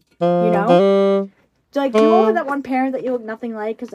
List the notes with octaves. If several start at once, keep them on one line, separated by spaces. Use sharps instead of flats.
F3
F3
G3
A3